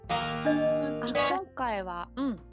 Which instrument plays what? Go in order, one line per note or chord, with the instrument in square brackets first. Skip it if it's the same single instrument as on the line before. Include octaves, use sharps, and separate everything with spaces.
[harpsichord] D#2 A#3 A#4
[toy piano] D4 D#5
[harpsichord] B3 C#4 C#5 [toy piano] D5